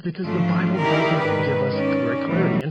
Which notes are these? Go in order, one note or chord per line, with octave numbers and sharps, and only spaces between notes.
G#2 F3 A3 C#4 D4 F4
D#3 E4 G4 G#4 A#4 D5
G#2 D#3 B4
D#3 C#4 D5
B2 D#3 E3 F#3 G3 A3